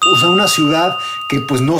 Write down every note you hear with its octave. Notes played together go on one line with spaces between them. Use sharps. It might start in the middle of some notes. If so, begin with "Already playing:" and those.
D#6 F7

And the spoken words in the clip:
o sea, una ciudad que pues no